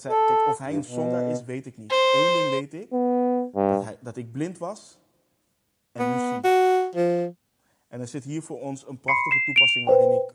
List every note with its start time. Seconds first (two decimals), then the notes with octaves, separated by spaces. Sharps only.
0.09 A4
0.65 G2
0.86 B2
1.90 C5
2.93 B3
3.56 G2
5.99 B3
6.44 F#4
6.96 F3
9.08 B5 C6 C7 C#7
9.31 C7 E7
9.56 D7 F7
9.87 B4 C5 G5